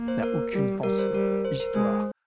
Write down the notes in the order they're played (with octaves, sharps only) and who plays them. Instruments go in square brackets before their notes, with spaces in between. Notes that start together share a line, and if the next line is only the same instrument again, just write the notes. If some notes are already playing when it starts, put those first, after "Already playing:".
Already playing: [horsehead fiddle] A#3
[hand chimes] C5
A#4
[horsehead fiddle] G3
[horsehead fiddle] G3 [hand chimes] A#4
[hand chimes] C5
[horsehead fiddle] G3 [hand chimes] A#4
[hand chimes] C5
A#4
[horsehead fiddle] G#3 [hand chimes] C5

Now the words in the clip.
n'a aucune pensée, histoire,